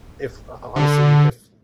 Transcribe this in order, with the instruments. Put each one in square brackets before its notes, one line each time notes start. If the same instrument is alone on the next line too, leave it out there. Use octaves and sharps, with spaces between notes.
[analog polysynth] D3